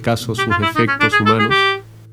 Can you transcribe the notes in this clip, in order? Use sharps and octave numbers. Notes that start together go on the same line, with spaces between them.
G4
F4
E4
D#4
C#4
D4
G#4
A4
G#4
G4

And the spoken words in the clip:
caso sus defectos humanos,